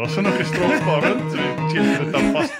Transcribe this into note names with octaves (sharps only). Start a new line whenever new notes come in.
D#3
F#3 B3 D#4
D#3
F#3 B3 D#4
D#3
F#3 B3 D#4
D#3
F#3 B3 D#4
D#3
G#3 C#4 E4
D#3
G#3 C#4 E4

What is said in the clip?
Og så når vi stroppa rundt, så vi kilte dette fast